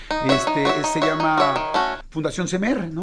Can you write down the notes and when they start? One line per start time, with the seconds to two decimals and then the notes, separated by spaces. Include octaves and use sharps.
0.11 D#4
0.29 F#4 C#5 E5
0.47 D#4
0.65 F#4 C#5 E5
0.84 D#4
1.02 F#4 C#5 E5
1.20 D#4
1.38 F#4 C#5 E5
1.56 D#3
1.74 A3 C#4 F#4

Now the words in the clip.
Este es- se llama Fundación CMR, ¿no?